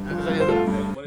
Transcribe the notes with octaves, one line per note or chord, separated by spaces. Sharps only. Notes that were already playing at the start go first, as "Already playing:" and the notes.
Already playing: G2
F3
G2
C5
A3 F4 A4
G2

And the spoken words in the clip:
Ah, maksudnya itu. comeback.